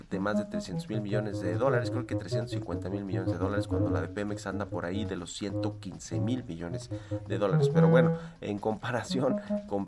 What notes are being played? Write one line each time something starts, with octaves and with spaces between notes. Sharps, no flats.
F#3
G#3
G#3
E3
B2
B2
G#2
G#2
A2
C#3
B2
G#2
A2
G#2
B2
A2
F#2
G#2
A2
G#2
F#2
G#2
F#2
G#2
F#2
G#2
F#2
G#2
F#2
G#2
A2
B2
G#2
G#2
A2
D#3
C#3
E3
F#3
G#3
G#3